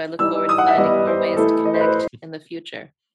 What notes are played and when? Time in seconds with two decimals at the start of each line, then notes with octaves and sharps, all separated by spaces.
0.19 E3 G3 D#4 E6
0.49 D#6
0.58 F#5
0.68 E5
0.78 E3 G3 B3 E4 D#5
1.07 C5
1.36 E3 A3 E4 A4
1.65 D#5
1.74 C5
1.80 B4
1.88 C5